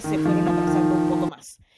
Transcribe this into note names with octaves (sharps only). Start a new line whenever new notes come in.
D#3
D#3
F3
F3
D#3